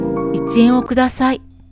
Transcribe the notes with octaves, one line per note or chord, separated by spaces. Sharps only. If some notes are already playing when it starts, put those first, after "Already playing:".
Already playing: C#3 E3 G3 A#3
C#6
D6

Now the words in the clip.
1円をください